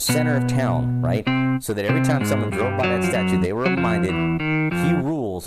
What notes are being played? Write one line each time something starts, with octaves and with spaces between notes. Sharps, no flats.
B2 B3
C3 C4
C3 C4
G#2 G#3
G2 G3
F#2 F#3
F3
F#2 F#3
F#3
F2 F3
E2 E3
D#3
F2 F3